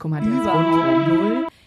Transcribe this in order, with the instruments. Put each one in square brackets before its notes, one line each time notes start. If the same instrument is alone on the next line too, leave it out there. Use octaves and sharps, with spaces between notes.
[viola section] E4